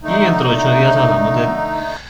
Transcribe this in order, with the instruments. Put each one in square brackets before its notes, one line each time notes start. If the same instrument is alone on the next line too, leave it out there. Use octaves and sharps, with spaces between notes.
[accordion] D3 A3 D#4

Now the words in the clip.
Y dentro de ocho días hablamos de